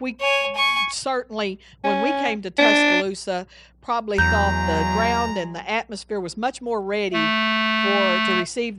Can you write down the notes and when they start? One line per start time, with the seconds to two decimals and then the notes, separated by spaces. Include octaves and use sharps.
0.21 C#5 G#5
0.55 G#5 C#6
1.84 C#4
2.58 D4
4.18 E2 F#3 G#3 A#5 G6
7.13 A3